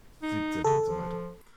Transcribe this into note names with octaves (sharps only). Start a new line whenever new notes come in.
D#4
C#3 A4
F3